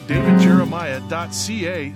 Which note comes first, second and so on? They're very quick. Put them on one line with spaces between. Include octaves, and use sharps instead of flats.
C3 C4 G#3 F#3